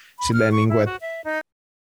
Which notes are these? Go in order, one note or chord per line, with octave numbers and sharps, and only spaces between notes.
B5
F6
C#6
E4
F#4
E5
D#4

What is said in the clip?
Silleen, niin kuin, että